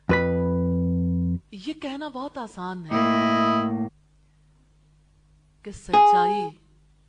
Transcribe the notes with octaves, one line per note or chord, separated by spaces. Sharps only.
F2 B4 B5
A2 A#3 E4 D#5
G#4